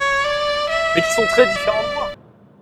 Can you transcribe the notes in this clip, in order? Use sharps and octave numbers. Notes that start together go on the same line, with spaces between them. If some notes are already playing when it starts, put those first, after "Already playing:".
Already playing: C#5
D5
E5
D5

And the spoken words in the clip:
mais qui sont très différents de moi.